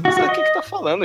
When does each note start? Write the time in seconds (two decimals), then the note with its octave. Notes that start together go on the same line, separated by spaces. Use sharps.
0.05 F#4
0.17 F#4
0.29 D#5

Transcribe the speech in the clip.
Não sei o que que tá falando.